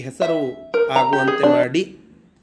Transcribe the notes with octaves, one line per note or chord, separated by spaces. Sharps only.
E5
A#4
A#5
G4
G#4
D4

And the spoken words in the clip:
ಹೆಸರು ಆಗುವಂತೆ ಮಾಡಿ,